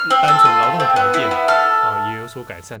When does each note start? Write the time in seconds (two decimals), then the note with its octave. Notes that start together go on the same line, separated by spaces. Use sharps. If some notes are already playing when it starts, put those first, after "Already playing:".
Already playing: F6
0.11 C4
0.28 A4
0.45 F4
0.63 A3
0.80 C4
0.96 B3
1.14 E4
1.31 B3
1.48 A4 F6